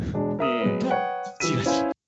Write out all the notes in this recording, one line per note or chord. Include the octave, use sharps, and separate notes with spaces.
E1 G#3 D4
A#4 E5 D#6
F#3 G#3 B3
B4 C#5 F#5 G5
E3 G3 E6 B6 D#7
C#4 E4 B4 C5 F5 G#5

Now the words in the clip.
ねどっちらしい？